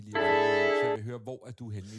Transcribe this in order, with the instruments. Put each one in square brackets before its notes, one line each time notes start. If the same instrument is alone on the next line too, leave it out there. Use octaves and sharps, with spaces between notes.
[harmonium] D4 G#4 [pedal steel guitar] E4 [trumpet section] A4